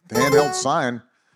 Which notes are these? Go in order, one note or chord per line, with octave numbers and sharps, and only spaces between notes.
A4
C5
C6
A4
F#4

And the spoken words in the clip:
handheld sign